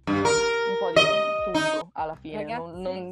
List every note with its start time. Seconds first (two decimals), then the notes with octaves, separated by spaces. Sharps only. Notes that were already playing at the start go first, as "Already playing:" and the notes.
0.07 G2
0.25 A#4
0.96 D#5
1.54 D#4